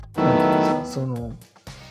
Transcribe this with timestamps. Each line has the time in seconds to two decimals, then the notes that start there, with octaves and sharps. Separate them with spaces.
0.18 D#3 F#3 A3 B3 E4